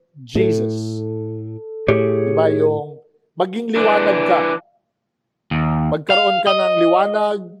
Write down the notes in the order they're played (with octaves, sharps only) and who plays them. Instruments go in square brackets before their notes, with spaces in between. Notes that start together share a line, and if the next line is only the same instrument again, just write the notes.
[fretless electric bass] A2 [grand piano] A4
[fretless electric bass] A2 [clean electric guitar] G4 G#4 C#5
[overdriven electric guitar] E3 D4
[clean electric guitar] D#2
F5
D#5